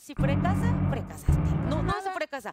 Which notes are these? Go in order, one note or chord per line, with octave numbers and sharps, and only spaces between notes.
G1 F#2 D3
A1 D#2 D3 E3
A1